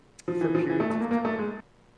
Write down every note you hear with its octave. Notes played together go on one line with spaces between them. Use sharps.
F3
E3
F3
E3
A3
A3
A#3
A#3
A3
G#3